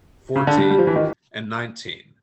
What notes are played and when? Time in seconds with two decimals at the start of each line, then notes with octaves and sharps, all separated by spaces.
0.36 C#3
0.47 D3
0.58 G3
0.71 G3
0.78 F3
0.87 E3
0.96 D#3